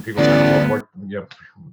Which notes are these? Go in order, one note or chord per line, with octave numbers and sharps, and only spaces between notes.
A1 D2 B3 D5